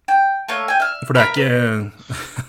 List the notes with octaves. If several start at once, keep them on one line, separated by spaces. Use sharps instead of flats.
G5
A3 A#3 C#5
G5 G#5
E5 F6
A#4 E5 A#5 B5
B4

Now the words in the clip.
for det er ikke